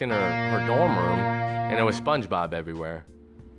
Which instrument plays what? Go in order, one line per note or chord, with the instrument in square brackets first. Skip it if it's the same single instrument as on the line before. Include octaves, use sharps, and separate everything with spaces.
[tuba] A#2 [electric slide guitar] A#3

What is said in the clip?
in her her dorm room and there was SpongeBob everywhere.